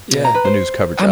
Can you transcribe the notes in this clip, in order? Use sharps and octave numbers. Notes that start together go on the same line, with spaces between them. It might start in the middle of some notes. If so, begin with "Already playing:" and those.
A#5
B4
C5